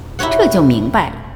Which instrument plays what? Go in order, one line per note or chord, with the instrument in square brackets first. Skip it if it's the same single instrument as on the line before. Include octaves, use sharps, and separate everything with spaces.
[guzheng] E4 F#4 G4 C#5 F#5